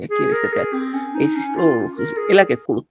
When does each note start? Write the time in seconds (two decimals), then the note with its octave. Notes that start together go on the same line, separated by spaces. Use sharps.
0.11 G#4
0.32 A#4
0.53 G#4
0.73 C4
0.94 C#4
1.15 D#4
1.36 C#4
1.56 F4
1.97 A#4
2.18 G#4